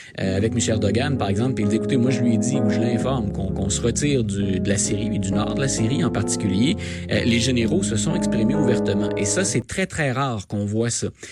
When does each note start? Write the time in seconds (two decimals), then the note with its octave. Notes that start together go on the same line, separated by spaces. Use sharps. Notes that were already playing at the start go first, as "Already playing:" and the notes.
0.23 F#2 C#3 F#3 B3
0.69 F#2 C#3 F#3 B3
1.15 A2 G#3 C#4 G#4
1.62 A2 G#3 C#4 G#4
2.08 A2 G#3 B3
2.53 A2 G#3 B3
3.00 D2 C#3 F3
3.46 D2 C#3 F3
3.93 B1 B2 G#3
4.38 B1 B2 G#3
4.84 G#1 G#2 G#3 C#4
5.31 G#1 G#2 G#3 C#4
5.77 A2 F3 B3 F4 A4
6.23 A2 F3 B3 F4 A4
6.69 F2 C#3 F3
7.15 F2 C#3 F3
7.61 G#1 G#2 G#3 D4
8.07 G#1 G#2 G#3 D4
8.53 G#2 G#3 D4 G#4 B4
8.99 G#2 G#3 D4 G#4 B4
9.47 B2